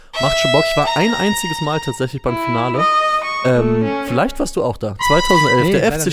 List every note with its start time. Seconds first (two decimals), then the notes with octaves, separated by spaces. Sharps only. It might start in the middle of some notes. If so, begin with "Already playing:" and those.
0.14 E5
0.86 A#5
2.27 E4
2.77 D#5
3.25 C#6
3.54 A3
3.84 C#4
5.01 B5